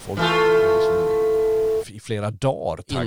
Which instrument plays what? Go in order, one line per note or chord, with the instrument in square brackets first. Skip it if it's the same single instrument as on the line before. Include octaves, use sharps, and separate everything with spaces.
[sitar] E3 A3 F4